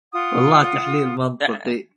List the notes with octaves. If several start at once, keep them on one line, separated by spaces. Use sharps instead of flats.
F4 F#5 D#6